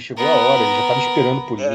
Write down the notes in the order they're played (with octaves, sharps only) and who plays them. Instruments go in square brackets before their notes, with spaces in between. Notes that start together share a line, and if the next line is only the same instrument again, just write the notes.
[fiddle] B3 A#4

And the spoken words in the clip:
Chegou a hora, ele já tava esperando por é.